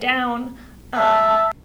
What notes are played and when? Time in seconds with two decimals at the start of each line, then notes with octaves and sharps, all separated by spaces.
0.97 E5 A5